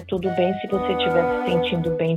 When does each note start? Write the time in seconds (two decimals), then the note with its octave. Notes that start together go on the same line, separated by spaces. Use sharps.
0.24 D#5 F#5
0.70 B3 D4 D#6
1.01 F6
1.38 B4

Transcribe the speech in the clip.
tudo bem, se você estiver se sentindo bem,